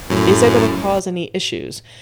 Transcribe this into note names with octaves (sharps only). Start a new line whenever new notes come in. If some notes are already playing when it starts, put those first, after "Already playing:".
F#2 A2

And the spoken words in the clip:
Is that going to cause any issues?